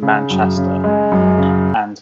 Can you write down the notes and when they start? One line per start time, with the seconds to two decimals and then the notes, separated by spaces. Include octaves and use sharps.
0.02 C#3
0.30 F#2
0.57 C#3
0.84 G#3
1.12 F#2
1.38 C#3